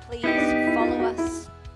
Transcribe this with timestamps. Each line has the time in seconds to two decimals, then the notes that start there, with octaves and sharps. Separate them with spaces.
0.23 B3 D#4 E4 G4
0.37 D4
0.67 E4
0.80 F4
0.99 F#4
1.18 E4